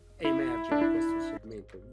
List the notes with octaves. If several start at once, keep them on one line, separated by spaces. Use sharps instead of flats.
E4
D4
E4